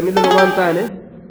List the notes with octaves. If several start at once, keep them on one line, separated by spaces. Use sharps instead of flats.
A4
C#4
G#4
G4